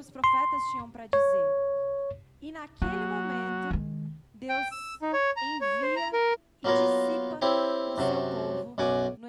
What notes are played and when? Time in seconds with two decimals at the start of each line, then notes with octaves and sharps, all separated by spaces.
0.24 C6
1.13 C#5
2.82 F#3 A#3 F#4
3.71 D#3 G#3
4.49 G5
4.72 E6
5.02 D#4
5.13 C#5
5.36 A#5
5.61 C#5
5.82 C5
5.96 A#5
6.13 A#4
6.65 F#3 A#3 B3 F4 A#4 C#5
7.42 C4 E4 G4 C#5
7.98 F#2 C3 F#3
8.78 B1 F#2 F#5 G#5 D6